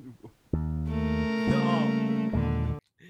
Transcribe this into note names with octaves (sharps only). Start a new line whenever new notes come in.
D#2
A3 A#4
C#3 G3 A#3
D#2 A#2 D3 G#3